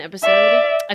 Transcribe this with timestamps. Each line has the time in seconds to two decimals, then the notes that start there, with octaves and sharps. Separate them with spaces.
0.22 D5 E5